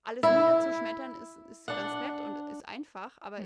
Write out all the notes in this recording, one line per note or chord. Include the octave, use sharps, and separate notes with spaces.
E4
D4 F#5